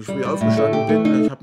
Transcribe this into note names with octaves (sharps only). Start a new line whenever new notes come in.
G3
G3
A2
A3
G4
A3
D#4